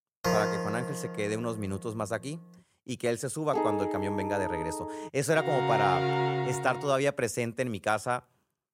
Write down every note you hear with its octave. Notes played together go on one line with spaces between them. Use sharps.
D#3 F3
D#4 G#4 A4
C#3 F#4 A#4 F5 A#5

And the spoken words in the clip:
para que Juan Ángel se quede unos minutos más aquí y que él se suba cuando el camión venga de regreso. Eso era como para estar todavía presente en mi casa